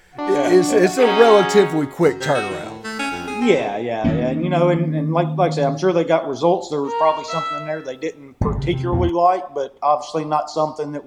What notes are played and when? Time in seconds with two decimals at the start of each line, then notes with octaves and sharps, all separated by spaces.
0.18 D4 F#4
0.98 C#4 D#4 G#4
2.02 F#2
2.20 C3
2.35 F#4
2.50 D#3
2.62 A2
2.84 A3
2.99 C#4
3.12 F2
3.28 G#4
3.41 C4
3.55 C#3
4.04 D#3 F3 A#3 C#4
6.86 A#4
7.29 E5
8.41 G#1 B2 D3 G3
8.58 C#3
8.73 C3
8.92 A#1 E2 E3